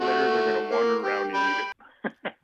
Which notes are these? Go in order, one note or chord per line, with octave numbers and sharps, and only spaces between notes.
A3 F#4
A#3
G4
G5 B5